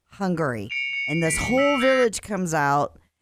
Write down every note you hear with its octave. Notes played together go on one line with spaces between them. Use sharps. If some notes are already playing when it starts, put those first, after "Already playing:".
C#7 D7 F7
C#7
B6 D7
E6 B6 F7
E6 G6 G#6 A#6 C7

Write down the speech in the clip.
Hungary. And this mm-hmm. whole village comes out